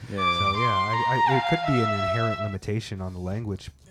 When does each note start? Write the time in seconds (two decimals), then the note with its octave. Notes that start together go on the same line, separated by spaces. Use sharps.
0.19 D6
0.57 C6
0.93 A#5
1.30 F5
1.66 E5